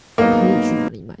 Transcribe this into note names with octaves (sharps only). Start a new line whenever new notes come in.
G#2 D#3 F#3 A#3 B3 D#4